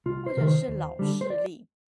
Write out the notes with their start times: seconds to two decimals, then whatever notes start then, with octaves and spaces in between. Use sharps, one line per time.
0.06 C2 F4
0.26 C5
0.37 C3 D#3 A#4
0.47 C5
0.68 D#2
0.99 D3 G3
1.21 C5
1.30 D5